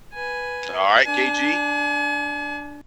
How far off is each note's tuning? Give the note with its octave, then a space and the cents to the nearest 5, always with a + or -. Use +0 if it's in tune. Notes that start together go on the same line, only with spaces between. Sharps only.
B4 +0 G#5 +0
D4 +0 G#5 +40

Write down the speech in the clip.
All right, KG.